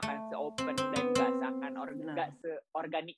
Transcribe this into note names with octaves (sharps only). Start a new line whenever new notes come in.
A3
C4
C4
B3
C4